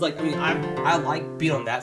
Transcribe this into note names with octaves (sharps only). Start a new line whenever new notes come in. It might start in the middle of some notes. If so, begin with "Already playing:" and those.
Already playing: D3
F3
F3
D3 G3
F3
C3
C3
A#2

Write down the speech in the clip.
like I mean I I like being on that